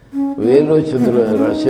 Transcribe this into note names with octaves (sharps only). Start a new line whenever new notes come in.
C#4
B3
D#4
B3
G#3
A3
A3
C#4
D#4